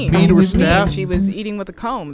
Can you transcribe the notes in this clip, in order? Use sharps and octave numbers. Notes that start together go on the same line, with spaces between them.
D3
F#3
E3
G3
F#3
F#3
E3
D3
G3